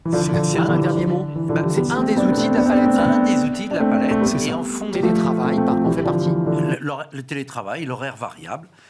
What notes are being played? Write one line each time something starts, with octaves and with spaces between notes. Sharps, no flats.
E3
D3 F3
D3 F3
E3 G3
D3
E3
D3
E3
D3 F3
E3 G3
G3 B3
A3 C4
B3 D4
B3
A3 C4
B3 D4
C4
B3 D4
A3 C4
B3 D4
D4
A3 C4
A3
G3 B3
G3
F3 A3
A3 C4
A3 C4
F3 A3
E3 G3
G3
D3 F3
E3
D3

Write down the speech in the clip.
C'est un, dernier mot. Bah, c'est un des outils de la palette. Un des outils de la palette. C'est ça. En fond, télétravail en fait partie. Le, télétravail, l'horaire variable.